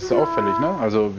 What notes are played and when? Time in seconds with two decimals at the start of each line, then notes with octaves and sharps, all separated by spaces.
0.01 F#4
0.09 F4
0.19 E4